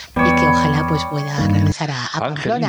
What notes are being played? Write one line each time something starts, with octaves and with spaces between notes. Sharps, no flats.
E2 G3 B3 C#5
G2 D#3 A#3